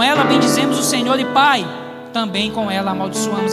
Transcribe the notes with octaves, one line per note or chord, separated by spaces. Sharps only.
D3 D#3 F#3 G3 C4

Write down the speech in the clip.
ela bendizemos o Senhor e Pai. Também com ela amaldiçoamos